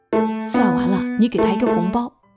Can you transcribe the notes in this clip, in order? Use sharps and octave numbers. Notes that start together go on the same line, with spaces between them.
A3
B3
A3
A3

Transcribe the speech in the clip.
算完了，你给他一个红包，